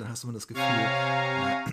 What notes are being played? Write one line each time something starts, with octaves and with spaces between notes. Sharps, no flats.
C3 C#5 F5 G#5 A#5